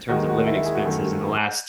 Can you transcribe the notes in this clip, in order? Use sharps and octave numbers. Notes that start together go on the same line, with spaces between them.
D#2 D#3 G#3 F#4
F#4
E4
E4
G#4
F#4
F#2 D#3 A3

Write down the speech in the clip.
terms of living expenses in the last